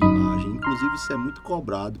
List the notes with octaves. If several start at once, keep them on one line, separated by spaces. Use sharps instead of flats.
G1 F#2 D#4 B5 D#6
A#5 C6 F6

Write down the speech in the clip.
imagem. Inclusive, isso é muito cobrado